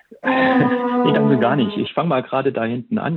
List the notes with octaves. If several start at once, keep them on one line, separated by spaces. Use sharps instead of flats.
C4
B3
B3
A3
G#3